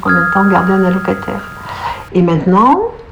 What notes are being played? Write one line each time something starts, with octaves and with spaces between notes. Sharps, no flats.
D#6 F6 G#6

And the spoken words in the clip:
combien de temps garder un allocataire. Et maintenant,